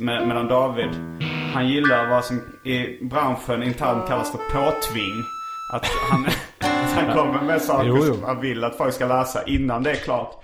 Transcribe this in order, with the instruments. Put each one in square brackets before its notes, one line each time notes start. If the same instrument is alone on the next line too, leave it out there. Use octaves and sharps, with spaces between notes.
[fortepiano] F4
E2
[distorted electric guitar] D#3 B3
[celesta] D6 F#6 G6 A6 B6
[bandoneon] F#3
D4
A4
E6
C#6
[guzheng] C4 D4 F#4